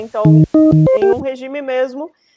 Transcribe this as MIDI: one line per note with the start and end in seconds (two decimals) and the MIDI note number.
0.25 0.44 51
0.54 0.71 63
0.72 0.86 51
0.87 0.97 72
1.02 1.13 67